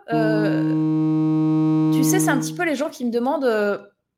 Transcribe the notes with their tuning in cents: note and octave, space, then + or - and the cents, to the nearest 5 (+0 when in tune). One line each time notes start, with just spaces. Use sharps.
D#3 +10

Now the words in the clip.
Euh, tu sais, c'est un petit peu les gens qui me demandent